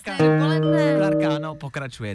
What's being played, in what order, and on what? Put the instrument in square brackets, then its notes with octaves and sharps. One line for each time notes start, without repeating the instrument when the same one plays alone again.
[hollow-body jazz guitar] D#3 [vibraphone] A#4
[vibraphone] D#4 D5